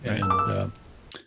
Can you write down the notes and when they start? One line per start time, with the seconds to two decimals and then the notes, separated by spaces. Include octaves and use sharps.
0.22 E6
0.30 D6
0.39 E6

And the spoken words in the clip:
Right. and uh,